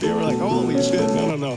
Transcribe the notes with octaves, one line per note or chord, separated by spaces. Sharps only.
A3
B2
B2
C#4
A3